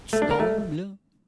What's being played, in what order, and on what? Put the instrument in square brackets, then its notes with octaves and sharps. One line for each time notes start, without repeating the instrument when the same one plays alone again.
[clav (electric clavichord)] A3
D4
A#4
A3